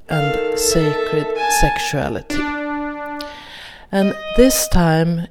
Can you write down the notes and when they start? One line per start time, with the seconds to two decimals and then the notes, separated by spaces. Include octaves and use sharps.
0.10 D#3 A4 F5
0.69 E5 A5
1.36 A#4 G#5 A5
2.30 D4
4.02 D#5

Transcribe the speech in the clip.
and sacred sexuality. And this time